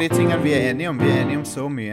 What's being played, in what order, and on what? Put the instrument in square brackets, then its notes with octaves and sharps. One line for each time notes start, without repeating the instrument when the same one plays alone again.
[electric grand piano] G2 F3 C4 G4 C5 [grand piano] A#2
[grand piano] D3
C3
[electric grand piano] G2 D#3 G3 A#3 D4 [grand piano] A#2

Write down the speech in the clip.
de tingene vi er enige om. Vi er enige om så mye.